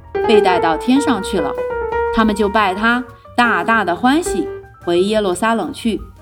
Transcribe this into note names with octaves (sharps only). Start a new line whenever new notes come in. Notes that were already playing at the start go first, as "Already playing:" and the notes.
G4
G#4
G4
A#4
A4
A#4
A#4
B4
B4
A#4
A4
A#4
G#4
G4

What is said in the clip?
被带到天上去了。他们就拜他，大大的欢喜，回耶路撒冷去，